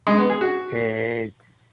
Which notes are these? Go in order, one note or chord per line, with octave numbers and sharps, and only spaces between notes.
G#3
B3
G#4
F#4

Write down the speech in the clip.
Eh,